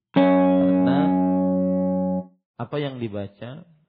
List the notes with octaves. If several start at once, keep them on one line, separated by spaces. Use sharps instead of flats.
F#2 C#4